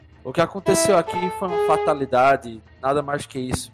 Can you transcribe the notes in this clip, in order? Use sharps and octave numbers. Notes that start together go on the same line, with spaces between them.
E4
A4
G#4